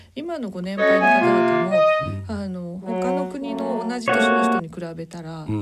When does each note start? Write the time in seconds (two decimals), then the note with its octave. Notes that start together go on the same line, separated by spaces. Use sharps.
0.78 C#4 F#4 A4 B4 C#5 D#5
1.01 A3 B3 C#5 E5 G#5
1.21 C3 A#3 F4
1.71 D#5
2.83 F#3
3.41 F#3 A3 A#3
4.08 D2 C3 A3 A#3 F#4 C#5